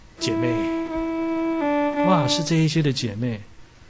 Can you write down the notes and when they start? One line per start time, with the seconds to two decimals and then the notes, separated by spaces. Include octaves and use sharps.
0.20 E4
0.90 E4
1.61 D4
1.95 D4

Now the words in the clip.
姐妹。哇，是这一些的姐妹。